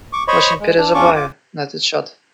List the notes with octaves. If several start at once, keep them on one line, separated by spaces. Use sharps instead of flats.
C#6 D6
C5 C#5 D#5 B5 C#6
G#3
D4
E2 C#4 D4 F4 C#6 D6
F4 D6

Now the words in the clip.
Очень переживаю на этот счет.